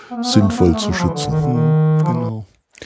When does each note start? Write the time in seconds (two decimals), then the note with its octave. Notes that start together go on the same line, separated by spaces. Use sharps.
0.10 B3
0.15 A#3
0.23 B3
0.32 C4
0.40 A3
0.48 A#3
0.57 B3
0.65 A#3
0.73 A3
0.81 G#3
0.90 F#3
0.98 F3
1.06 E3
1.13 D3
1.30 D#3
1.41 D3
1.53 D#3
2.03 F3
2.12 E3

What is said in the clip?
sinnvoll zu schützen. Hm, genau.